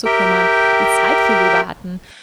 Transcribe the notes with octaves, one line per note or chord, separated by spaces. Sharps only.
G4 A#4 E5 G5